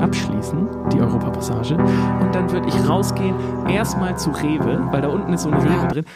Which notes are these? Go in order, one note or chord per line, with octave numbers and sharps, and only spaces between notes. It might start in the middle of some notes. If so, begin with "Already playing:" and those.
Already playing: E2 B2 G3
E2 B2 G3
E2 B2 G3
E2 B2 G3
C#2 C3 F3
C#2 C3 F3
C#2 C3 F3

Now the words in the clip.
abschließen, die Europapassage, und dann würde ich rausgehen, erstmal zu Rewe, weil da unten ist so ein Rewe Ja. drin,